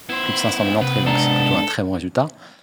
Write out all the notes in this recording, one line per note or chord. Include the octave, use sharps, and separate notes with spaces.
B3 E4 C5
C3 B4
G#2 D4 A4 A#5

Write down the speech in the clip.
plus de 500 000 entrées. Donc c'est plutôt un très bon résultat.